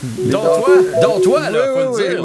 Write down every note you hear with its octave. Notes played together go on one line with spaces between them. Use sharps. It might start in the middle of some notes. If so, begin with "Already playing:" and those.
F#4
B4 E5
F#4
B4 E5
F#4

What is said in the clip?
Dont toi, dont toi, là, Oui, faut oui, le dire.